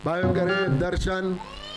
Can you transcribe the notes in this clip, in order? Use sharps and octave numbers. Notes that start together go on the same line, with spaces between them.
F#2 B2 C#4 F4
F3
G4 F6
C3